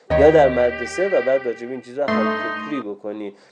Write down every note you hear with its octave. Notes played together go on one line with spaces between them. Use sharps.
D#2 D#3 G4 C#5 D#5
G2 A3 D#4 C6